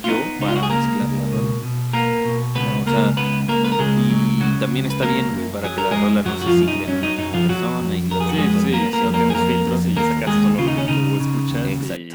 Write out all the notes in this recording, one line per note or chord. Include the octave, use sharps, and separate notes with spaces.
F4
B3 D#4
C#2 D#4
F4
F#4
G#4
G#3 A#3 A#4
C#2
B2
B2
A#3 B3 A#4
B2
C#2 B3 B4
C#2 A#3 A#4
C#2 B3 B4
C#2 A#3 A#4
B4
A#4
C#2 G#3 G#4
F#3
C#3 F#3 F#4
C#2
B4
F#3 A#3 A#4
F#2
F#3 G#4
A#4
F#2 G#3 G#4
F#2 F#3 F#4
F#4
F3 F4
F#2
D#4
F#3 C#4
D#4
F#2 D#4
F3 F4
F2 F#3 F#4
F2
F2 A#4
G#4
F#4
G#3 B3 G#4
A#3 B3 A#4
A#3 A#4
F2
A#3 A#4
G#4
F2 A#3 A#4
F2
D#2 A#3 A#4
D#2 G#3 G#4
C#3 F4
D#4
C#4
C#3 D#4
C#3
D#2